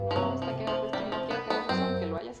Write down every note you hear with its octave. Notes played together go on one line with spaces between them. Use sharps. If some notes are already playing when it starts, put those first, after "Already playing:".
Already playing: G2
F3
C3 F#3
F3
C3
F3
G3 D4
F3
B3 D4
B3
F#2 C4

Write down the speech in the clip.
no me gusta que hagas esto y no quiero que hagas eso, aunque lo hayas